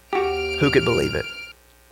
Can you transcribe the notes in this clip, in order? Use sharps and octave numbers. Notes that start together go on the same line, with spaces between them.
D#2 F#4 G4 F6 D7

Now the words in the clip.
Who could believe it?